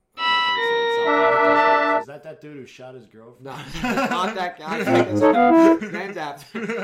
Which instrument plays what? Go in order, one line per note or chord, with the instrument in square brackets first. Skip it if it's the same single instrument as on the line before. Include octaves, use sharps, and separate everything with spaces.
[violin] B5 E6
[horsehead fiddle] A#4 [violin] A#6
[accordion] D4 E5
[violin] A5
[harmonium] A#2 C4
G#2
D#4 A4 C#5
B3 F5
E4